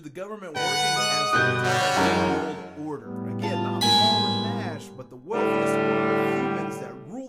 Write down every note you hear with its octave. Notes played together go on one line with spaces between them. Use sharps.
D3 B4 F#5
G#3 D#6
G2 B2 D3 F#6 G6
G3 F#4 C#5
F#2 E3 G#3 D4
A2 G3 B3
F4 A5
G#2 A#3 G4 G#5 B5
A2 D3 G3